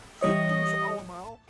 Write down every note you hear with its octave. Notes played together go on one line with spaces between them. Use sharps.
E3 G3 C#5 D#5